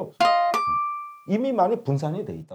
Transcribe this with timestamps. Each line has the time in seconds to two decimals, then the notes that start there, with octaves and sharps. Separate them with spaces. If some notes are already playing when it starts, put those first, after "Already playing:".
0.20 F4 D#5
0.54 D6